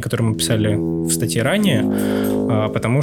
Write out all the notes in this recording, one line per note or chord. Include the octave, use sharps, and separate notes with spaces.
E2
G#1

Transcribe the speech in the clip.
которые мы писали в статье ранее, э, потому